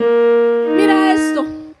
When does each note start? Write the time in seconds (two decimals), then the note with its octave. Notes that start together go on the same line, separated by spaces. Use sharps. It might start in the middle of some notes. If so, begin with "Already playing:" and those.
Already playing: A#3
0.66 D#4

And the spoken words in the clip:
Mira esto,